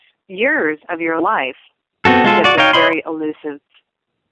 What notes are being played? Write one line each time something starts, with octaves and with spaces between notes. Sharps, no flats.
B3 C4 F#4 A4
G#3 F4 A4
F#4 D5
D#4 C#5 F5 G5
C#5 D#5 B5 C6